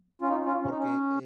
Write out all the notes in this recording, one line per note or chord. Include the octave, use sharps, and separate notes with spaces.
C#4 F4
D#4
C#4 F4
C#4
D#4
C#4